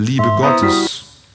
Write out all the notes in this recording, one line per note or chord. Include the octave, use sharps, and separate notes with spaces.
G#2 E5 C6
B3 E4 C5 A#5 D#6
G3 E4 F#4 B6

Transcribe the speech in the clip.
Liebe Gottes,